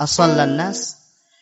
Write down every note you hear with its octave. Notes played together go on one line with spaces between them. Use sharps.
F#3 B3 E4 A#4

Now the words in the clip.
asallan nas?"